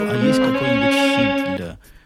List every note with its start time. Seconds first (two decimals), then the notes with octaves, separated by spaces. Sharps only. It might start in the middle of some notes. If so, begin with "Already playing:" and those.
Already playing: G#3
0.24 C4
0.54 C#4